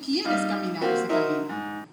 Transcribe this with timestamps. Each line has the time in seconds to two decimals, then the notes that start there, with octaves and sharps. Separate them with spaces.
0.25 G3 D#4 F5
0.81 A#3 C4 F#4 G4
1.09 D#4 F#4 A#4 C5 E5
1.49 G#2